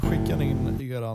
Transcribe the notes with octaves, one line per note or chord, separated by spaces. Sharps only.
F#1 A2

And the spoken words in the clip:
skickar ni in er